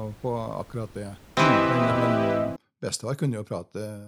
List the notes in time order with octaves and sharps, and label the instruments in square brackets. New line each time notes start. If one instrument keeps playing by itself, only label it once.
[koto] E3 C4 [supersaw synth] E4 G4 B4 [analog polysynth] D#5 E5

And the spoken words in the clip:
på akkurat det. Mm. Men, men bestefar kunne jo prate